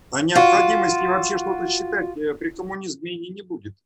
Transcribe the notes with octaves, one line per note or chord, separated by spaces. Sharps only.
F4 F#4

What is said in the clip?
А необходимости вообще что-то считать э, при коммунизме и не будет.